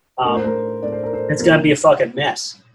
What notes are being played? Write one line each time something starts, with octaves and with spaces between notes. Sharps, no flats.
A2 A3 D4 A#4
C5
A#4
A2 A3 D4 D5
C5
A#4
A4 C5
C3 F3 A#3 A#4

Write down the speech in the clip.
Um, it's going to be a fucking mess.